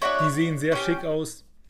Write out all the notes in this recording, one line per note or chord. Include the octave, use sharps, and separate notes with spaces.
D4 F#4 C#5 E5
C#4 E4 G4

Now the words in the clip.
Die sehen sehr schick aus.